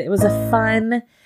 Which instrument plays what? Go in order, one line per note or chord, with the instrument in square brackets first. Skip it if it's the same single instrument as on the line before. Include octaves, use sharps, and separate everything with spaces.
[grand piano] A1 D#5